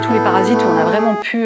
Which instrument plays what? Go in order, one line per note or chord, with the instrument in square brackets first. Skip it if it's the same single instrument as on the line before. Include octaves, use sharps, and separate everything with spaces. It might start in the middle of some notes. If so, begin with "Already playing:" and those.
Already playing: [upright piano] A2 [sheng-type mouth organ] A4
[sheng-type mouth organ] B3
A3
G#4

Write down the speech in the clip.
tous les parasites où on a vraiment pu